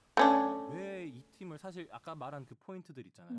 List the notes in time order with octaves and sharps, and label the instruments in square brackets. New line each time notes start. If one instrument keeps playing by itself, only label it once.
[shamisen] A3 C#4 D4